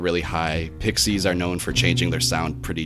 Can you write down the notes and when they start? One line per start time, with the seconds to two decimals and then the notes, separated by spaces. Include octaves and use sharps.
0.20 F1 F2
0.54 D#2
0.84 C2
1.09 E2 G#2
1.48 A#2
1.69 C#2 B2